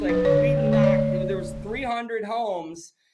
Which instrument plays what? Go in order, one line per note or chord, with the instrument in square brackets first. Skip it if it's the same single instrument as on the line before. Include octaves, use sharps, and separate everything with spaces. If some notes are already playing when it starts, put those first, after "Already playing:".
Already playing: [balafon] D4
F#3 B4
D3 C#5
D3
A3
D3 C#5
D5